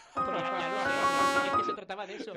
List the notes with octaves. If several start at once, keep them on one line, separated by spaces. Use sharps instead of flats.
C4 D#6
C#4 F#6
C#6
C#6
F6
D#6